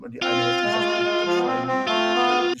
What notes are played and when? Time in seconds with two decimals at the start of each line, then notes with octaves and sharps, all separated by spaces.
0.22 C4 F4
0.64 G#3
0.72 A3
0.79 G#3
1.05 G#3
1.26 F3
1.36 B3
1.46 C4
1.67 C4
1.87 A3 F4
2.16 B3